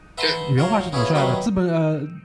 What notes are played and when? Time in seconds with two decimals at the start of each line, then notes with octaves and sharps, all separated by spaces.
0.18 B4 E5 F#5 A5 A#5 C6
0.58 F4 F#4 A#4 C5 C#5
0.93 B3 C#4 E4 F4 G#4 A4
1.15 D#3 F#3 A3 G4 B4 C5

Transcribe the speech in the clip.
对，原话是怎么说来的？资本呃